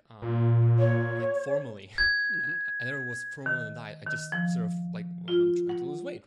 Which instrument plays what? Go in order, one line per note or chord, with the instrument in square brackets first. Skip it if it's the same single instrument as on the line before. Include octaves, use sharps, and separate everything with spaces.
[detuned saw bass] A#2
[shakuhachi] C#5
[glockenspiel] G#6
[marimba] D#3
D#3
F3
F4
F#5